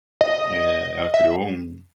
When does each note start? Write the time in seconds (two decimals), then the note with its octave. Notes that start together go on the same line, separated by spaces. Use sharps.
0.21 D#5
1.14 E5